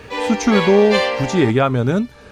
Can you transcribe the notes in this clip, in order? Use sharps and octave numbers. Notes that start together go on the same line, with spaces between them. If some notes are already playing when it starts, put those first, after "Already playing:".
A#3 D4 G4 B4
B4 C#5
C5 D5